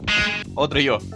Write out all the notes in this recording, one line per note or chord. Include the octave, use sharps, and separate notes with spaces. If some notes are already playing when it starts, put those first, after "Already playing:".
G#3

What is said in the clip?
Otro yo.